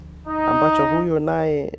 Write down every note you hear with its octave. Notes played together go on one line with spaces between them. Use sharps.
D#4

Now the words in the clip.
ambacho huyo naye